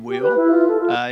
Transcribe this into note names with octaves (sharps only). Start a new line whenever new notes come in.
G4
B4
E4
F4
A4
F4